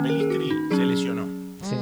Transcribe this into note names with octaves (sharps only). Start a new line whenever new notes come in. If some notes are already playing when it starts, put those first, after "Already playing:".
Already playing: D#3 A#3 C#4
A#4
G#4
F#4
D#4
F#3 C#4 G#4